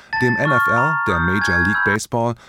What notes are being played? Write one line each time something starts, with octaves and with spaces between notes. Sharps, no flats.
A5 A6
C#6 F6
A#5
D#6 G6
G#5 G#6
B5 E6 G6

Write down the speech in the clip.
dem NFL, der Major League Baseball,